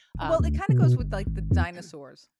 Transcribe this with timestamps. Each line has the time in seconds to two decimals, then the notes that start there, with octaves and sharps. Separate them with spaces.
0.15 D1
0.39 D2
0.69 B2
0.82 B2
0.99 G1
1.27 G#1
1.51 E2